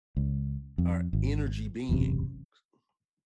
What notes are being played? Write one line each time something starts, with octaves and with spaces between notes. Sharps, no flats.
C#2
F2
G#1
E1 A1 F#2 C3